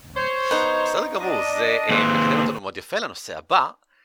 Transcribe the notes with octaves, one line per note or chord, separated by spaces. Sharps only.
C5 C#5
B3 D#4
D4 D#5
A#3 C4 G#4 B4